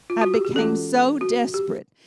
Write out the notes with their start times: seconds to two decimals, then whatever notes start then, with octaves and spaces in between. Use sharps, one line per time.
0.10 F4
0.21 F#4
0.34 G4
0.45 G#4
0.56 E3 G#3 C#4 F4 A4
1.21 F#4
1.54 G4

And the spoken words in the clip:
I became so desperate